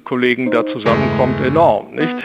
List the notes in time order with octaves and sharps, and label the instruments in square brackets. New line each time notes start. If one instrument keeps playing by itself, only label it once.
[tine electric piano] D#4 C5
[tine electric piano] E2 G2 C#3 [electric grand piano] E3 G#3 A3
[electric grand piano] B3